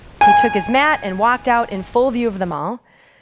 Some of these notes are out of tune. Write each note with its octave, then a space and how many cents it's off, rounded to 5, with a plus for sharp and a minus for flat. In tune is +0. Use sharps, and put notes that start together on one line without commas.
G#5 -15